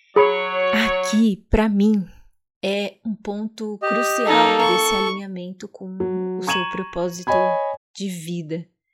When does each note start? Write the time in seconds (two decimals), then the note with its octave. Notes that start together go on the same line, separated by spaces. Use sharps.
0.16 F#3 G#4 C#5 B5
3.82 G4 D#5
4.26 A#3 D#4 A4
4.61 C#6
6.00 F#3
6.47 A#5 C#6 G#6 D#7 E7 F#7
7.27 C#5 D#5 G#5 B5 G#6